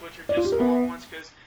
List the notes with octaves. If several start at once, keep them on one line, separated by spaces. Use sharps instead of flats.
D5
F4
G4
A#4
B3